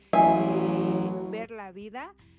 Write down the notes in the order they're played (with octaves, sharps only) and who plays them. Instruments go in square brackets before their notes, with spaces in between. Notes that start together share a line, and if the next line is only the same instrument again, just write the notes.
[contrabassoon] A1 [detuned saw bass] F#3 [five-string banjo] E5 [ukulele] F5 G#5